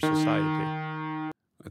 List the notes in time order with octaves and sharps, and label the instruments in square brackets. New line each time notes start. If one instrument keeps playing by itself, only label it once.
[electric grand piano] D#3